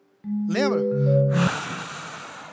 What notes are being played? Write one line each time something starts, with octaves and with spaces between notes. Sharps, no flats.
G#3
G4
B4
C#3
C#5
F3